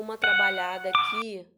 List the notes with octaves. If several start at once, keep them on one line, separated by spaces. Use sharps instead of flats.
F#5
D6